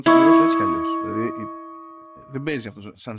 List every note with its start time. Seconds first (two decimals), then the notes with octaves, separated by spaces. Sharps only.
0.06 E4 D#5 C#6 G#6